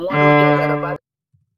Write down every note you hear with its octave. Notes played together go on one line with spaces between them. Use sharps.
D3